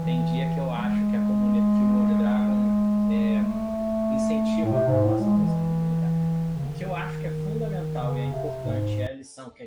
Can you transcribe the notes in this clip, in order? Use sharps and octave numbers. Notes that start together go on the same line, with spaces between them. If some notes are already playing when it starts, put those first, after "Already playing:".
Already playing: E3
G#3
A3
A2
C3
G#2
A2
G#3
E3
C#3
D#3
C#3
C3
G#2